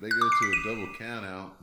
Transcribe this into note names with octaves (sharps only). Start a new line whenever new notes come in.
F#6
D6
C7
B6
D#7